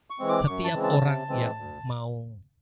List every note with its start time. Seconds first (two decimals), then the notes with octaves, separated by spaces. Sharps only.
0.10 C#6
0.19 E3 G#3 C4
0.29 D6
0.46 F#2 C#6
0.64 A5
0.74 C#3 E3 G#3 C4
0.83 A5
1.02 C3
1.29 E3 G#3 C4
1.56 D2